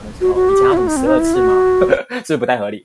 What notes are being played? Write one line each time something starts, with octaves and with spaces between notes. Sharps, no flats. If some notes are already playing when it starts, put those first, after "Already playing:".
F#4
F#4
G4
E4
F#4
D#4
C4
D#4
E4
F#4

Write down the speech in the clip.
的时候以前要什么十二次吗？是不是不太合理？